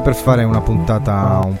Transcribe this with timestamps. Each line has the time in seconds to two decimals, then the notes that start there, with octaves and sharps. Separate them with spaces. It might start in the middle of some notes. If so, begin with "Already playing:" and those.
Already playing: B3 E4 A4
0.27 C#3
0.51 E2 E3 D4 G4 D5
0.74 E2 E3
0.99 C#3
1.22 B2 C#4 G4 C#5 E5